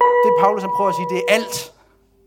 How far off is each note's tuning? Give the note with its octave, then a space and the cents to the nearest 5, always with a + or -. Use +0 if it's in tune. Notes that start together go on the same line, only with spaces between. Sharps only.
B4 -30 B5 -20